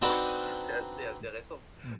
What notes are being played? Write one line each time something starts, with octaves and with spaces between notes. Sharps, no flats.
C4 D4 D#4 F#4 B4 C5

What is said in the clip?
Donc c'est assez intéressant. Mm.